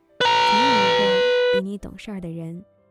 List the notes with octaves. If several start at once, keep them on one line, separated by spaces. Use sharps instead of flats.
B4 A#5